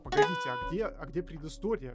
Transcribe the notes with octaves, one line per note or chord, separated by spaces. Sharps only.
F#4
G#4
B4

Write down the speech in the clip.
Погодите, а где, а где предыстория?